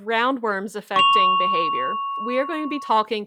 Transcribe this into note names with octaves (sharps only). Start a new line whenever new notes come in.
C#6 F7